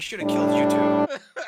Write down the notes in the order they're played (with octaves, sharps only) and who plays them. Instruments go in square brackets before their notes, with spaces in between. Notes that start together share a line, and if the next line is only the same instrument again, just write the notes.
[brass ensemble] A2 G3 D4